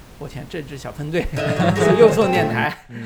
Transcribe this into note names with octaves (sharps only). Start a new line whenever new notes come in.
D3 D#5 E5
G#2 F#3
F#3 G#3 A3
C5
C4
A#2 A3